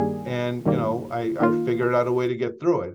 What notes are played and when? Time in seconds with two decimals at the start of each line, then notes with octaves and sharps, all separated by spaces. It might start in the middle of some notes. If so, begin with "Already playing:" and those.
Already playing: G2 D#3 G3 A#3 G#4
0.66 G2 D#3 G3 A#3
1.40 D#3 A#3 F4